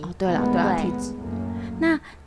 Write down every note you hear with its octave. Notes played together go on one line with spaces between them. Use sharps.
C2 A2 D#3 G#3 B3
F#2 A2 A#3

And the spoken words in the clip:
哦，对啦，对啦，对体质。那